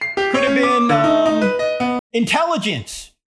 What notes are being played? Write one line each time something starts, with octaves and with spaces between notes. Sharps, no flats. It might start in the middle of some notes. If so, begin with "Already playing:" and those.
C7
G4
C#5
C#4
D6
D3
D#4
D#4
B4
D#5
B3